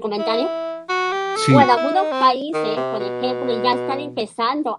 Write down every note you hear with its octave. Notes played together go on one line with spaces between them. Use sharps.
E4
F#4
G4
A4
F#4
E4
D#4
C4
D#3
C3
B2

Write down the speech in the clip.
comentario. Sí. Algunos países, por ejemplo, ya están empezando